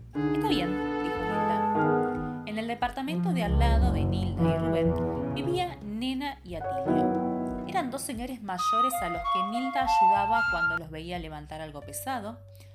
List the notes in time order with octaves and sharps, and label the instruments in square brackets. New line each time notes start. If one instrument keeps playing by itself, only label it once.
[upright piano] D3 [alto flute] D#4 [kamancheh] G#4
[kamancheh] B3 A4 [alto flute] D4
[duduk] G#3 [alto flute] A5
[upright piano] D#3 G#4 F6 [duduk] B3
[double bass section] F3
C#2
F#1
E3
E2
C#3
[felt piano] C#5 F#5
D#3 F#3 B3 E4
[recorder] D#6
F5
C#6
F5
A5
F6